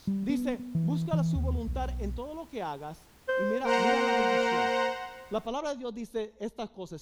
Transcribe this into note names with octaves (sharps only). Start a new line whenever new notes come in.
G3
B3
B3
E3
E3
D#2
B1
C5
A#3 C5 F#5 A#5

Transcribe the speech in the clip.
Dice, busca su voluntad en todo lo que hagas y mira, mira la bendición. La palabra de Dios dice estas cosas.